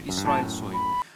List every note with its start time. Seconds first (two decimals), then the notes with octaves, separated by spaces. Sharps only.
0.09 F#2
0.18 G2
0.26 F#2 A2 A5
0.74 B5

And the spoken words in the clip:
İsrail soyu.